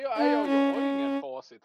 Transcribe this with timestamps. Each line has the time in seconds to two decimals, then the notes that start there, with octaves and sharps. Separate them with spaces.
0.17 D4
0.48 C#4
0.78 C#4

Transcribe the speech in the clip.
jag, jag, jag har ingen facit